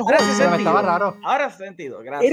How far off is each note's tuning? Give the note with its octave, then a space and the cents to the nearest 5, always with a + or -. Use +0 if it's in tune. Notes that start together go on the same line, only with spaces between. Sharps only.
G#3 -25 A#5 +10